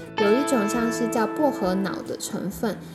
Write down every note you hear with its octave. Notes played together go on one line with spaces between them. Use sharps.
E4 A4